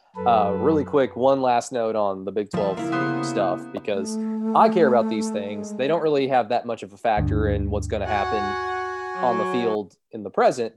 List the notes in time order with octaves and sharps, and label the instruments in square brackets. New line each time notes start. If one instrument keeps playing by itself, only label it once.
[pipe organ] F#2 A4 B4
[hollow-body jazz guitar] F3 E5
[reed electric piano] C#3 [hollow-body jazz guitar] A#3 E4
[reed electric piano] C#3 G4 D#6 [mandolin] B3 C5
[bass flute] A3
G#3
[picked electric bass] D2 G2
[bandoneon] F#4 G#5 [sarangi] F#5
[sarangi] F#3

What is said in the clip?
uh, really quick, one last note on the Big 12 stuff because I care about these things. They don't really have that much of a factor in what's going to happen on the field in the present.